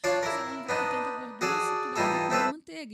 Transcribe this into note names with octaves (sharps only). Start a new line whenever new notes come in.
D4 F4 C#5 D5 F5 D6
E4 A#4
B3 D4 D#4
F#4 G#4 A4 D5
E3 G3 D#4 F4 A4
A3 C4 A4 B4